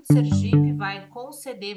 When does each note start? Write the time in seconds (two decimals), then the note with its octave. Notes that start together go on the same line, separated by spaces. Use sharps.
0.10 D3
0.31 G2
0.53 D3